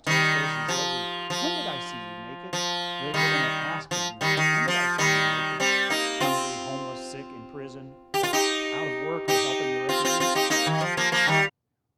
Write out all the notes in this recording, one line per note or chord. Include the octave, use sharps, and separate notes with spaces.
D#3 G3
F3
F3
F3
D#3 G3
F3
D#3 G3
D#3
F3
D#3 G3
G3 C4
A#3 D#4
C4 F4
G4
F4
D#4 G4
D#4 G4
C4 F4
C4 F4
C4 F4
D#4 G4
A#3 D#4
D#3
F3
F3 A#3
F3 A#3
D#3 G3